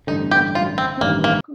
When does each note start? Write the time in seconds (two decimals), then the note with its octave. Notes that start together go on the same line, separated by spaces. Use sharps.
0.07 A1 G2 D3 D#4
0.31 G4
0.55 F4
0.78 C4
1.01 A1 G2 D#3 A#3
1.24 A#3